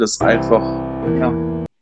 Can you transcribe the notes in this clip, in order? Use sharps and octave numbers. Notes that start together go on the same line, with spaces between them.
C2 C3 E3
E2 E3 A#3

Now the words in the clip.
Das ist einfach Ja.